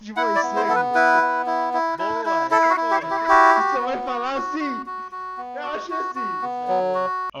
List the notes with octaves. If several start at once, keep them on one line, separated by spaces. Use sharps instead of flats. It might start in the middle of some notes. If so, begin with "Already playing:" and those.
E4 F#5
D5
B3
C5
B3 A4
B4
E4 B4
B3
E4
E4
E4
E4
E4 A4
F#4
E4
G4
E4
G4
F#4 G4
F#4
B3
F#4
F#4
F#4
F#4
F#4
B3
F#4
F#4
F#4
B3
F#3
F#4